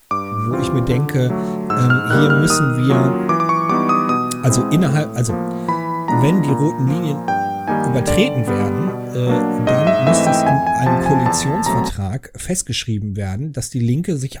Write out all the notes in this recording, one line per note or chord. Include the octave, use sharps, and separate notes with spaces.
G2 D6
E3 G3 C4 F4
D3
F#3 A3
G#2 E6
F6
D#3 G3 A#3 F#6
F6
D#3 D#6
F#3 A#3 C#4 F4
E3 D6
D6
C#6
G3 B3 D#4 D6
D#6
B2 D#6
G#3 C4 E4
A2
F3 A#3
E3 B5
G#3 B3 D4 F4 A#5
A#2
F3 A#3
G2 G5
D#3 G3 A#3 D#4 G#5
D3 D5
G3 B3
B2
F#3 A#3 D4
G#2 D#5
E5
E3 A3 C4 E5
G5
F2 G#5
G#5
C3 F3 A5
G#5
E2 A5
B2 F#3 A3 C4 A#5